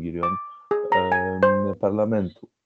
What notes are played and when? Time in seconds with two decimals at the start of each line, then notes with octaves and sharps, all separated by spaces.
0.23 D6
0.71 G#4
0.92 A#5
1.12 G#5
1.43 C5